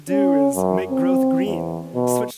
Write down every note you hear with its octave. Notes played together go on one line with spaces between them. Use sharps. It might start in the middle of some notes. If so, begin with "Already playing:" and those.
C#4
F#2
C4
E2
B2